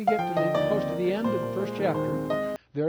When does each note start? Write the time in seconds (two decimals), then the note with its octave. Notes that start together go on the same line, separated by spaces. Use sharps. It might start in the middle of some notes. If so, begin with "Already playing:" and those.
0.07 F5
0.19 F3 G5
0.37 D3 D#5
0.55 D#2 D5
0.71 C4
0.89 A#3
1.07 G3
1.24 A#2 C5
1.43 A#2
1.60 G#3
1.78 D#3
1.94 D#2 C5
2.12 C4
2.30 G#3 D#5